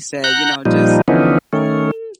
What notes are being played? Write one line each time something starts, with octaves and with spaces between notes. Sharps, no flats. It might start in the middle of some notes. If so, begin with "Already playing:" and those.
F#5 A#5 F#6 G6
A#2 F3 G3 D#4
D3 E3 F3 B3 C#4 D#4
D#3 A3 C#4